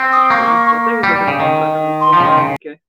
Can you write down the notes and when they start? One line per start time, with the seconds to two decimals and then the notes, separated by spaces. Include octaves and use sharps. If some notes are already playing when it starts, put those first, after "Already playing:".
Already playing: C4
0.13 D#6
0.30 A#3 C#6
1.03 G3
1.15 G3
1.28 C#3
1.40 D#3
2.01 C6
2.13 F3
2.20 C#3
2.25 D#3
2.38 C#3